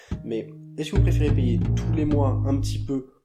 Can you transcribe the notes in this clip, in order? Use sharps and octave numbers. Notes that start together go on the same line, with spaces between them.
D#3
A#1
G#1 F3
A#1 A2
G#1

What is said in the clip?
Mais est-ce que vous préférez payer tous les mois un petit peu